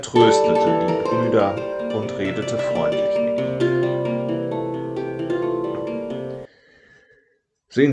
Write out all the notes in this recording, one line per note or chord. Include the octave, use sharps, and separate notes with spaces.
G3 G4 A4
A#3
A4
E3
E3 A#4
C5
G3
C5
A#3
A#4
G3 C5
A#3
D5
C3
C3 E5
D5
G3
E5
A#3 D5
G3 D5
A#3
C3
C3 F4
G3
A#3
E3
A3
C3
C3 G4
E3
F4
A3
G3
A#3
C3